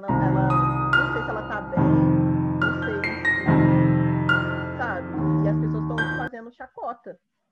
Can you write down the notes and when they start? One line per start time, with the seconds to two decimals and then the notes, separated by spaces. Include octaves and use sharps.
0.08 C2 C3 D#3 A#5
0.50 D#6
0.93 F6
1.77 F2 C3 D#3
2.62 F6
2.82 G6
3.04 C7
3.25 A#6
3.46 F2 C3 D#3
4.29 F6
5.14 D#2 D#3
5.98 G6